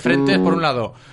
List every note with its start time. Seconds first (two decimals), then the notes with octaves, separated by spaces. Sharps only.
0.05 B2
0.12 C#3
0.33 F#2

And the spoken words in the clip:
frentes. Por un lado,